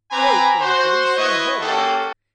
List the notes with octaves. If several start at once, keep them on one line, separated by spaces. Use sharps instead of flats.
C4 B4 G#5 A#5 B5 D6
F#4 C5
E4 B4 C#5 D#5
A#3 C#4 F#4 G4 A4